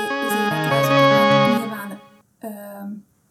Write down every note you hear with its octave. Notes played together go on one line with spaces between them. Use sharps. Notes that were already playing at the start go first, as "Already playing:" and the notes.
Already playing: G#4
C#4
G#3
D#3
C#3 C#5
D#5
C#4
C#5
G#3
C#3